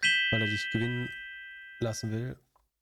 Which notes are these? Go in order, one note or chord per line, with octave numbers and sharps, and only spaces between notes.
G6 B6 D#7 E7 F#7 G7